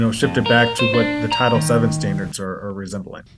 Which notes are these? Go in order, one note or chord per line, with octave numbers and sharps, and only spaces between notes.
F2
A#4
C5
D4
A#5
D#3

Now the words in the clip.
know shift it back to what the Title VII standards are, are resembling.